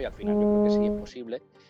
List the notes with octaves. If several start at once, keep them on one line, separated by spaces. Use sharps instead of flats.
G#3